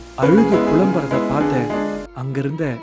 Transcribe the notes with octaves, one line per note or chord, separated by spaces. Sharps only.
C#3 B4
G#4
G#3 B3 E4
G#4
C#3
G#3 B3 E4
D3 G#4
G#3 D4